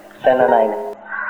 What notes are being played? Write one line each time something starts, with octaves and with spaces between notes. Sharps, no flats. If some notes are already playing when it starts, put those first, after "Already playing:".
G5
C5
G#4
A#5